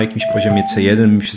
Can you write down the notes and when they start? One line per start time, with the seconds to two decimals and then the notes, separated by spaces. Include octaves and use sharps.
0.20 E5
0.51 G5
0.71 A3
0.96 G#3